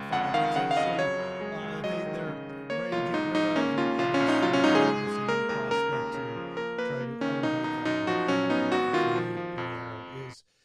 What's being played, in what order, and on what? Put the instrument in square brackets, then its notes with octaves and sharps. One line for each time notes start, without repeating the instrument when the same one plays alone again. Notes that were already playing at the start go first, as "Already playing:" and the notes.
Already playing: [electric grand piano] C#2
F2 F#5
D#3 F5
C#3 F#5
F5
F2 D#5
F#3 C#5
F#2
G#3
C#2
F#3 D#5
D#3
C#3
C#3
A#3 C#5
B1 F4
G#2 D#4
G#2 D#4
A#3 C#4
D#2 F4
A#1 F4
C#4
A#1
D#4
F#3 F4
C#4
G#2 D#4
G#4
G#3
G#3
A#3 A#4
D#2 A#4
C#3 A#4
D#2
C#3
F3
A#3 A#4
A#3 B4
A#3
D#3 C#4
B1 D#4
B2 D#4
F#2 D#4
F3 F#4
F#3 C#4
B3 D#4
G#1 F#4
D#3 F4
F3
F3
F2